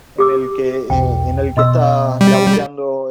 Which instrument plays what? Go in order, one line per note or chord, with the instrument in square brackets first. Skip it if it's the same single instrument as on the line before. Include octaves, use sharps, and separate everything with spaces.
[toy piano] G4 D6 E6
[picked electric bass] B1 E2 [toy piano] G5
[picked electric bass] B2 [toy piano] D#5 C6 E6
[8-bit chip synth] G3